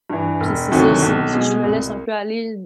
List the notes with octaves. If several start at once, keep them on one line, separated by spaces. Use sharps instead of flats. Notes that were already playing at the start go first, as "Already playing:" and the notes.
G2 E3
E1
D2 C3 D#3 F#3
B1
B2 G#3
C2